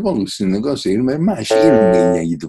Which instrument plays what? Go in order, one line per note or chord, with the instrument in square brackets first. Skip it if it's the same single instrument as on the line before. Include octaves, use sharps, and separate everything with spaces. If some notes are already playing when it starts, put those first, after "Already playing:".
[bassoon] A2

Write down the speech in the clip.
valószínűleg azért, mert más élményeid